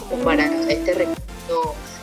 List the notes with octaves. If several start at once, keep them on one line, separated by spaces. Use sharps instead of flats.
B3
C#4
D4
E4
E4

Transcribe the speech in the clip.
Como para este recuerdo